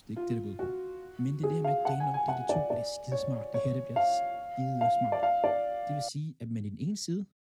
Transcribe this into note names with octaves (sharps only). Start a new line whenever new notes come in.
F4
F#4
G#4
F5
F#5
G#5
G#5
F#5
D5
D5
C#5
C#5
F5
F5
D5
F5
D5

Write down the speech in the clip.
Det er ikke det, der går ud på. Men det er det her med, at dagen er opdelt i to, og det er skide smart. Det her, det bliver skide smart. Det vil sige, at man i den ene side,